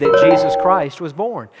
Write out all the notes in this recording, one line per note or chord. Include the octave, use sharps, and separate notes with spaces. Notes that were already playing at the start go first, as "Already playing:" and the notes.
A#4
C#5
D#4
G5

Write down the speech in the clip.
that Jesus Christ was born.